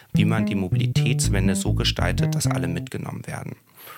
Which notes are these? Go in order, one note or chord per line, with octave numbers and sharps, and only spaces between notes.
E3
G#3
B2
D3
A1
G3
A1
F1
D#3
C3